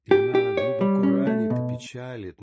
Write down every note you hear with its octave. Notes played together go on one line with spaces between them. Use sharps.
G4
G4
C#5
G3
C#4
A3
B2